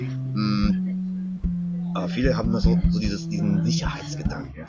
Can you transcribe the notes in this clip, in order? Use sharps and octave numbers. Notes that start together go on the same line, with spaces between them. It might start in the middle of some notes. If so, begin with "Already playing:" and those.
Already playing: C3
F#3
F3
E3
F#3
F3
F3
E3
D3
C#3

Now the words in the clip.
Mm, Aber viele haben so, so dieses, diesen Sicherheitsgedanken.